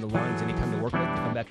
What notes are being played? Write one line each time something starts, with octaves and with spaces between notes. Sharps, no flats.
E3 F#3 G#4 A4
B2 E3 F#3 G3 D4 E4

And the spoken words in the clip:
the lines anytime to work with to come back